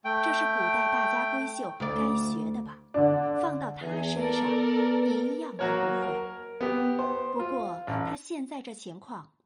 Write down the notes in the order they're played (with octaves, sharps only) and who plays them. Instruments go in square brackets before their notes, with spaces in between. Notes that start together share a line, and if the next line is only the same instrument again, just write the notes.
[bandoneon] A3 G5
[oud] D2 D5
[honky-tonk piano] D3 D4
[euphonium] E2 [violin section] G#4
[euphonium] B3 [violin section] A4 A#4 D5
[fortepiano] F#3 A#3 F#4 A#4 C#5
A#4
B3 G4
C5
F4
A1